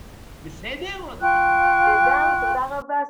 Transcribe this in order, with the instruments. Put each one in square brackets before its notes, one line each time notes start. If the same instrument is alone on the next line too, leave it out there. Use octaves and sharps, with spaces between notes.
[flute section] F4 G5 C#6 F#6